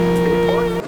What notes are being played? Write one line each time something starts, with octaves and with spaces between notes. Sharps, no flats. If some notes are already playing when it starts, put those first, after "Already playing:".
Already playing: F3 A#4
F3